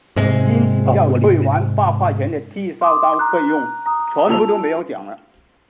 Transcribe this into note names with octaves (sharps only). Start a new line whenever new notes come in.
G#2 C3 G#3
C6 D6 D#6
A#5 F#6
A#5 D#6
F4 A5 E6 F7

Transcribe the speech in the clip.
因此要退还八块钱的剃须刀费用，全部都没有讲了。